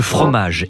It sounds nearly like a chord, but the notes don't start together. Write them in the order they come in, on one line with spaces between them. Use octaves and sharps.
F#2 D3 F3 G#3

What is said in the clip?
fromage